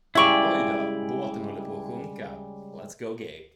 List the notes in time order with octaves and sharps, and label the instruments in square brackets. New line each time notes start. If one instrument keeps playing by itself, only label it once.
[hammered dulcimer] C#3 G3 G#3 [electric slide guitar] E4 D5 [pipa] E5 C#6